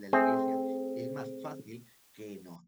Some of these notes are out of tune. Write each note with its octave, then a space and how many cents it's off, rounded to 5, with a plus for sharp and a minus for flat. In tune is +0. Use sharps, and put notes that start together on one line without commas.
A3 -20 C4 +0 G#4 +0